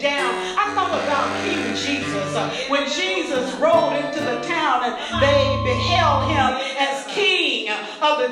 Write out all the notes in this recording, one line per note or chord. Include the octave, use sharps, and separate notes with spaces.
F#3
G2
G#3 G4
D3
A#5
B3
F#3 G3 B3 C4 B4
D3 D5 G5
D3 B3 F4 E5
D2 G#2 C6 C#6